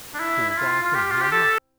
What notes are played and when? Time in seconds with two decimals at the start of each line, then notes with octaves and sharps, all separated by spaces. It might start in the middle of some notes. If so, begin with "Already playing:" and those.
0.14 D4
0.20 E4
0.49 E4
0.57 F4
0.82 F4
0.95 G4
1.11 F4
1.21 G4
1.32 A4